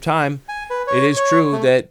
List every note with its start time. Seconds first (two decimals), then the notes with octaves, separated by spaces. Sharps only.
0.49 G#5
0.70 B4
0.87 C#5
1.17 C#5
1.52 A3